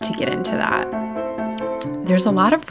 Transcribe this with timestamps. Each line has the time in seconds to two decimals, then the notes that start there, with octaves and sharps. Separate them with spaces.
0.01 A3
0.23 C4 F#4
0.47 A3
0.69 C4 F#4
0.93 A3
1.15 C4 E4 A4 C5
1.38 A3
1.60 C4 E4 A4 C5
1.84 D3
2.06 F#3 C4
2.29 D3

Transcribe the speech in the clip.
to get into that. There's a lot of